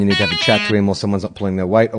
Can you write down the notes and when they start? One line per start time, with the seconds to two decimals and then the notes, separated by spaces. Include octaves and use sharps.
0.11 F#4
0.22 B4
0.32 G#4
0.42 E4
0.52 G#3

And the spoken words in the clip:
You need to have a chat to him, or someone's not pulling their weight, or